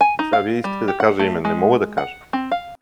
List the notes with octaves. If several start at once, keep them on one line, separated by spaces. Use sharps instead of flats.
G#5
D#4
F5
G3
G4
F#5
A3
G#3
F#5
C4
F5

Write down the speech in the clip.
Сега вие искате да кажа име. Не мога да кажа